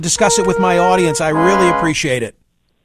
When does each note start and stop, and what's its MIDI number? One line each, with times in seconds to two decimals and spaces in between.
0.19 1.24 70
1.33 1.87 56
1.33 1.87 61
1.33 1.87 71
1.33 1.87 77
1.33 1.87 80
1.33 1.87 84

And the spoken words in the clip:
discuss it with my audience. I really appreciate it.